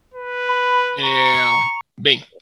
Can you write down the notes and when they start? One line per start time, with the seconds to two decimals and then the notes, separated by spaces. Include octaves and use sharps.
0.14 B4
0.49 B5
1.03 A#5 C#6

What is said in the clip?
É, bem,